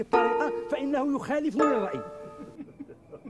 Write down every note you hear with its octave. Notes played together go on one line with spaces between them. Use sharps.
F4 A4 A#4 A5
A4 D5 D#6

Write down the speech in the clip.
الطريقة فإنه يخالفني الرأي